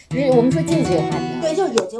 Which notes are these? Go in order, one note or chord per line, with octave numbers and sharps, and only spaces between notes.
E3
E3
E3
D4
E3 E4
F#4
E3
F#4
B3 F#4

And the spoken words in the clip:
就是我们说镜子这个话题啊。对，就是友情。